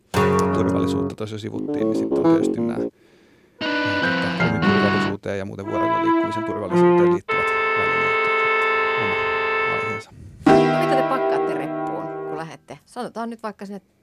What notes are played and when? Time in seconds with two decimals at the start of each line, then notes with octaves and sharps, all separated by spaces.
0.14 F#2 C#3
1.54 G#1
1.68 D3
1.80 A2
1.94 A1
2.11 C#2
2.24 E3
2.40 F#1
2.57 A#2
2.76 A#1
3.62 D4 D#4 B4
4.02 F3 C4 E4 G6
4.40 E2 F6 C7
4.63 C2 G2 D3 E4 F#4
5.67 E4
6.71 F3
7.28 C3 G#3 A4
10.46 D#3 B3 E4 G4